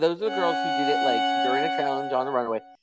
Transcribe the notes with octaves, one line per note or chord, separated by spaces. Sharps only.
C#4 F#5